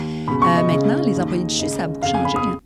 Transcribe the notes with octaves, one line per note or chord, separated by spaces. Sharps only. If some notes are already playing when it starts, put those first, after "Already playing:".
Already playing: D#2 D#3
C#2 B2 B5
C#6
D#5
C#2 C#3
D#2 D#3
C#2 C#3 D#5
F2 C#3 F5
G#5
B5
D#6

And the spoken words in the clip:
Euh, maintenant, les employés du CHU, ça a beaucoup changé. Hein?